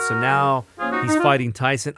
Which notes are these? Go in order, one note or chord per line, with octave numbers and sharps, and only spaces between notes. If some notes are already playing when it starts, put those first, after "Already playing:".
Already playing: F#4 A#4
C#3 F#3 C#4
F3 A#3 C#4 F4 G#4
D#4 F#4
D#4
F4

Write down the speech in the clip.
So now he's fighting Tyson.